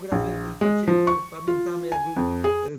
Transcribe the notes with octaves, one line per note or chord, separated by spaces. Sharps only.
A#1
G#3
F3
C#6
F4
G#5
F2
G#4